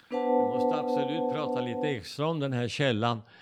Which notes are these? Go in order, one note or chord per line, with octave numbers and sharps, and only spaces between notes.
B3 D4 B4 C5 F#5 A5